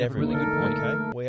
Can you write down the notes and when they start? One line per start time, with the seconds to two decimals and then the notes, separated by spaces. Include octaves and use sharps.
0.16 D3 A#3 D#4
0.33 A4 A#4
0.47 A3
0.79 A3